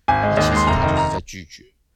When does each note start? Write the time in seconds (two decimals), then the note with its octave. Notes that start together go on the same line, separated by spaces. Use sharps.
0.08 G#1 G#5
0.23 G#3
0.37 D#2
0.52 G#3 C6
0.67 F1 A#5
0.82 D#3
0.97 A#5